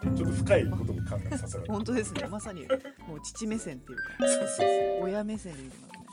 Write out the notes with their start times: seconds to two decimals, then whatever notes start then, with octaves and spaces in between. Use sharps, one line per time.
0.03 D#1 A1 G2 C4
3.98 G6
4.20 B3 C#5 D#5
4.59 G4 D5 F5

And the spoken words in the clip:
っと深いことを考えさせられる。本当ですね。まさに、もう父目線っていうか。そうそうそう。親目線で見てますね。